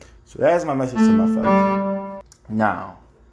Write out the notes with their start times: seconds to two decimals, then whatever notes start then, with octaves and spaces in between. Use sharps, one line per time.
0.96 A3
1.43 G3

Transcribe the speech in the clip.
So that's my message to my fellas. Now,